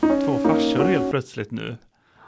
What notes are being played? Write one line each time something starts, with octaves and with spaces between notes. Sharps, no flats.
D#4
C#4
A#3 D#4
C#4 F#4